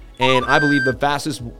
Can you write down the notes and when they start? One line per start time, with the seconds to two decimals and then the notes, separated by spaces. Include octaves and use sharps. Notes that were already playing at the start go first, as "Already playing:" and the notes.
0.21 A#5
0.28 D6
0.34 B5
0.41 D6
0.47 G6